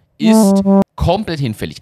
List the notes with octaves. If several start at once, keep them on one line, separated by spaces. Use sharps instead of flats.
A3
G3
G3